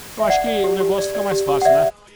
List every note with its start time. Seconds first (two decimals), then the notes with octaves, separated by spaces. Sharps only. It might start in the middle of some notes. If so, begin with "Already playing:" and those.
0.20 E5
0.29 D5 F#5
0.47 D5
0.64 G4
0.80 G4
0.98 D5
1.15 D5
1.32 G4
1.48 G4
1.62 F#5
1.65 D5 E5